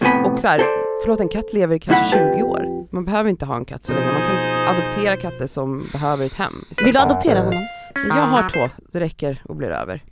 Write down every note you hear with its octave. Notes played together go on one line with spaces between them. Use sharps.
F2 A2 C3 B3 G#5 B5
A4 C5 D5
B1 A2 E4 F#5 B5
F2 G4 B4 A5
B2 F3 D#4 G#4 C5
B4
F#2
A1
F5
C#4
D#3
F#3
C5